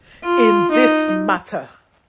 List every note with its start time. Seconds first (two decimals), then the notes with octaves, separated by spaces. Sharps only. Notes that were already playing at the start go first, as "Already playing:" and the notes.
0.23 F4
0.71 D#4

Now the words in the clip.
in this matter,